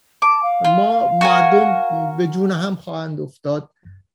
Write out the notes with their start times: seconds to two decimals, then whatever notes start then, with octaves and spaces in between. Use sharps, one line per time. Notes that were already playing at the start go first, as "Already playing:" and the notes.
0.22 A5 D6
0.42 F5
0.64 F4
1.21 F#4 A#4 G#5